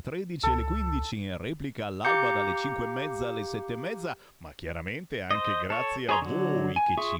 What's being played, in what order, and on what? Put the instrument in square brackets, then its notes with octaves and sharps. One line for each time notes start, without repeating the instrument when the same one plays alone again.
[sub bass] C#2 [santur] A4
[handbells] G4 F5 A#5 D6 G6 C#7
[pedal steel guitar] C5 D#5
A4 C#5
G#4 B4 C#5 A#5 C6
D3 F#3
G#5
F4 G#4 E5 C#6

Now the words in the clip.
13 e le 15 in replica all'alba dalle 5 e mezza alle 7 e mezza, ma chiaramente anche grazie a voi che ci